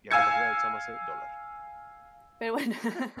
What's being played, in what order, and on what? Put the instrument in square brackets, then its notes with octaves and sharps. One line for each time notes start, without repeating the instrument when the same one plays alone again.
[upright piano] F5 G#5 E6 G#6 C#7